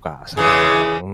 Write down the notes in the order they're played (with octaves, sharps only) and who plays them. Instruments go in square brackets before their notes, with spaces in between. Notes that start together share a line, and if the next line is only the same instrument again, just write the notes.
[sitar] C#3 E3 G#3 [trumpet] G#4